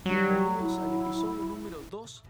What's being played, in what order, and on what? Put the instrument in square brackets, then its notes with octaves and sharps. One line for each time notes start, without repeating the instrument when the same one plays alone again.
[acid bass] F#3 [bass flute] G3
[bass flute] E4